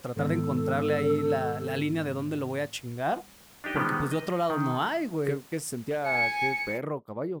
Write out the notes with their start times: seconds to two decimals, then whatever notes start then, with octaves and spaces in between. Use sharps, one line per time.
0.16 G#2 D#3 B3 A4
3.64 D4 D#4 G4 D#5
3.76 D#3 F3 G3 G#3 B3
4.11 D#5
4.50 D#3
6.06 G#5 C#7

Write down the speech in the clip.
tratar de encontrarle ahí la, la línea de dónde lo voy a chingar, porque pues de otro lado no hay, güey. ¿Qué, qué se sentía? ¿Qué perro, caballo?